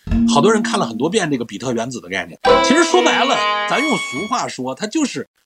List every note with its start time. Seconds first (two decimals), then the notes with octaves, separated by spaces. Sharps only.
0.07 A#3 E4
2.45 C4 E4 B4 G5
2.91 B3 A#4
3.33 G#3
3.73 C#6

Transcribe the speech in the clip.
好多人看了很多遍这个比特原子的概念。其实说白了，咱用俗话说，它就是